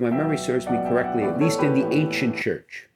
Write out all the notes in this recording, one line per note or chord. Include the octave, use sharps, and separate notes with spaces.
C#2 B2 F#3 B3 E5 G5
C#2 B2 F#3 B3 D5 F#5
E5 G5
D5 F#5
A2 E3 B3 B4 D5
A4 C#5
G4 B4
A2 E3 B3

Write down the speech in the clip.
my memory serves me correctly, at least in the ancient church,